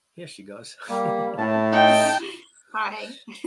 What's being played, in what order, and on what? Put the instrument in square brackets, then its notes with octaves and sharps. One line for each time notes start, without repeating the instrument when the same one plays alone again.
[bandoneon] G3 A#3
[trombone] A2 [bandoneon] A5
[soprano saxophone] D#4 [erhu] G5